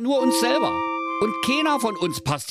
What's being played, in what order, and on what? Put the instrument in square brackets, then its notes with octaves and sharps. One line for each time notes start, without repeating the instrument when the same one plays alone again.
[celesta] E4 C5 [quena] A#5 [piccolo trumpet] D6
[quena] C6